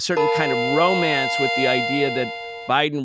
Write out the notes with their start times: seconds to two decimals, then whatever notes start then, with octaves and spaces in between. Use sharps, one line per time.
0.17 A#4 F5 A5 B5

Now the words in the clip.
certain kind of romance with the idea that Biden